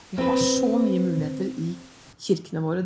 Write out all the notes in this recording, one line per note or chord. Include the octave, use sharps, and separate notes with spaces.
C4 B4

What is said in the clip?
Vi har så mye muligheter i kirkene våre.